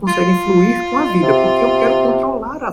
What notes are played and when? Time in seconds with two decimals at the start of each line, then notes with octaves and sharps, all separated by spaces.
0.07 F4
1.23 C3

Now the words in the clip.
conseguem fluir com a vida, porque eu quero controlar a